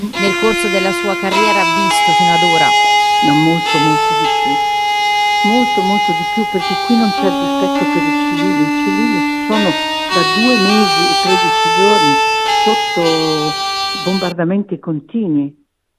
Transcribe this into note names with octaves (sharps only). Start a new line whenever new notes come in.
F4
E4
G#4
A4
G#4
G4
C#4
D4
D4
D#4
F#4
G4
A4
G#4
G4